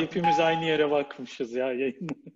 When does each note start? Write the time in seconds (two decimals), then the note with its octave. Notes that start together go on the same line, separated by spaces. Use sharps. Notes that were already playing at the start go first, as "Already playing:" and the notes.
0.24 G#5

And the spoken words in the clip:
hepimiz aynı yere bakmışız ya yayın.